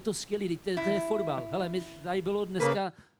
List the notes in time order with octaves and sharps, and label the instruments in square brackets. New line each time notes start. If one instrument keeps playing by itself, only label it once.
[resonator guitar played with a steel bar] E4
[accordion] C#3 A#3 [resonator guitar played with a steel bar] B4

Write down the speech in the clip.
to skvělý, to, to je fotbal. Hele, mi tady bylo dneska